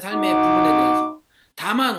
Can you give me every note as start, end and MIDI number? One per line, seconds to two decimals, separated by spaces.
0.13 1.16 63
0.13 1.09 66
0.13 1.09 78
0.13 1.09 86